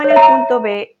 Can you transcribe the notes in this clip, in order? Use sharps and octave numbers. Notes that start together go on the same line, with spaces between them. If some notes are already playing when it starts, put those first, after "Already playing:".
C#5
E5
A#5